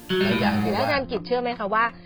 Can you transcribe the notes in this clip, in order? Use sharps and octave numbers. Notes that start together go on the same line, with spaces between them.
F#3
G3
A2
G#2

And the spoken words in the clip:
แล้วอย่างคือแล้วว่า อาจารย์กิจเชื่อไหมคะว่า